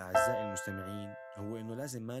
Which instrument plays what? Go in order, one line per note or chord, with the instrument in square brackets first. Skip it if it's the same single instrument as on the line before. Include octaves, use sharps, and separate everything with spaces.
[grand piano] C5 E5 A5 E6 G6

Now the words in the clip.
أعزائي المستمعين هو إنه لازم ما